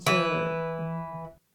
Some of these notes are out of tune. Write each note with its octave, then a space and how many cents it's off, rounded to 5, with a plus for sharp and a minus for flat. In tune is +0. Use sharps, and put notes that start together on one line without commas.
E3 -5 B4 +0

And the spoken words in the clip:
see mm,